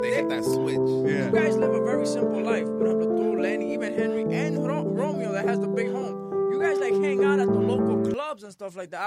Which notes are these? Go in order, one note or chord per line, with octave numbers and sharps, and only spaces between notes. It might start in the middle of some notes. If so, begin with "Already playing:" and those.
Already playing: A3 B4
E4
C3
C3
G3
A3
C5
D4
A3
A3
A3
F4
D4
D4
A3
E3
D4
G3
E5
G3
B4
G4
G4
G4
G3
G3
A2
A2